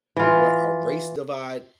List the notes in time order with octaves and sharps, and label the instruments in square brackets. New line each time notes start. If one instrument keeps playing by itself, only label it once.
[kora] E3 F4